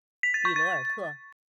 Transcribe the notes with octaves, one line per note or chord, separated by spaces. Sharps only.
B6
A6
C#6
A6